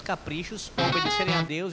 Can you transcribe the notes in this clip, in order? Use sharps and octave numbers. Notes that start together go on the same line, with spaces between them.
C#3 C4
F#4
G#4
E3